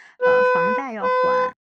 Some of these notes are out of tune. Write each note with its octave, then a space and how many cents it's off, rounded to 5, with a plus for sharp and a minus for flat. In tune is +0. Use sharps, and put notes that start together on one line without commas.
B4 +30
B4 +45